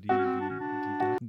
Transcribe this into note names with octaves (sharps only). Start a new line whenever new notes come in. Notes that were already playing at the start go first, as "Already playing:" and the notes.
C4 F#4
C#4
C4
D4
C#4
D4
F#4